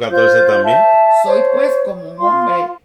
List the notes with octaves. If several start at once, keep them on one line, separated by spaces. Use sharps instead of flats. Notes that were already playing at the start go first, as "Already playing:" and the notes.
F4 C5 G6
E5 A5
C5 C#5
F4 F5 C6